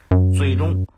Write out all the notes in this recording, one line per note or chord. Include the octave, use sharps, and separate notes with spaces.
F#2